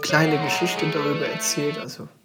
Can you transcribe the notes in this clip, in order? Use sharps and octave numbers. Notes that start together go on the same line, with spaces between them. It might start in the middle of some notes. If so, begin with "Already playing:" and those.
Already playing: A4
A#3 C#5
A3 F#5
G#3
A3 A#5
G#3
A4
A3 G#4
B4
D5
E4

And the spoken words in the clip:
kleine Geschichte darüber erzählt, also